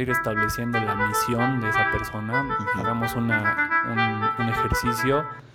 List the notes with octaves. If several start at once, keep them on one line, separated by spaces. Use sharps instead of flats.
E4
E4
G4
A4
B4
A4
G4
E4
G4
E4
B4
A4
B4
A4
G4
D4
E4
D4
E4
G4
A4
G4
G4
A4
B4
A4
E4
A4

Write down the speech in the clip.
ir estableciendo la misión de esa persona, hagamos una, un, un ejercicio.